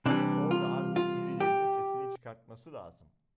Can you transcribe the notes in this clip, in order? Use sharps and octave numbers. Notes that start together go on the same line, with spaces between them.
C3 E3 G3 D4
F4
F4
G4